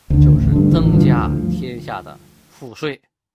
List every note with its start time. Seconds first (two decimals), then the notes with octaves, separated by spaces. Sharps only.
0.10 D2 D3
0.31 A1
0.52 G2 D3
0.72 A1 E3
0.85 E3
0.93 G2 D3 F3
1.13 D2